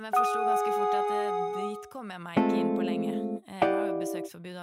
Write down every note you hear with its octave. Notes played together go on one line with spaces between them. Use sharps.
G#4 F#5 D#6
G#3 A3 C4 F4 A4
E4 G4 D5 D#5 F5 F#5